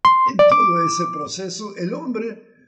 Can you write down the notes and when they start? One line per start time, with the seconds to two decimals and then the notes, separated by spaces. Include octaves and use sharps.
0.05 C6
0.39 D5
0.52 D6